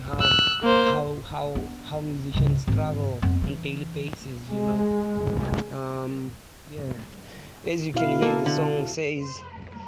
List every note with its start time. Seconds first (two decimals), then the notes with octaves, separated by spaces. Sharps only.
0.20 E6 F#6
0.62 A#3 C5
1.55 B3 D4
2.34 C#2 G#2
2.67 G#1 G#2
3.22 F2 B3
3.41 E3 D4
4.51 G#3
7.94 B2 E4 F5
8.22 A#3 A4
8.46 D3